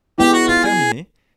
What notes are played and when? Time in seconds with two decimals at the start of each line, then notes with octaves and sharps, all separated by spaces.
0.18 G#3 B3 E4 G4
0.33 F#4
0.48 F4
0.63 G#4